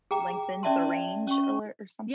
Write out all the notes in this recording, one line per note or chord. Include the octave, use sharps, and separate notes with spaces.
G#4 G5 A#5 D6
C#4 D5 E5 A5 C6
C#4 C#6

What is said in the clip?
lengthens the range or, or something.